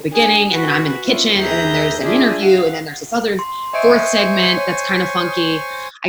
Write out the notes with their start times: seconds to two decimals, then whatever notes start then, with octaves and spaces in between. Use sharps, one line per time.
0.11 D4 G#4
0.51 F#4 B4 F#5
1.05 B3 C#4 E4 F4
1.37 D#2 G#4 B4 E5 A#5 G6
2.01 D4 F4 G#4 D5 E5
2.41 F5 F#5
3.39 C6
3.73 C5 D#5 E5 G#5 C#6 D7
4.57 C#5